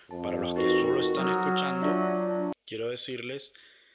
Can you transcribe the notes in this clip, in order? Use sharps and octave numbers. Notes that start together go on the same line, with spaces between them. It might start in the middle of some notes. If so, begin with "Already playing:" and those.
F2 A5
D#4 F#4 A#4 B4
F#3 A#5 D#6 F6
D4 F4 E5 C#6